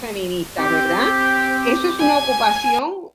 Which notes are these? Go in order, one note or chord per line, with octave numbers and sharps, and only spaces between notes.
C4 G4
G#5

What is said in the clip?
feministas, ¿verdad? Eso es una ocupación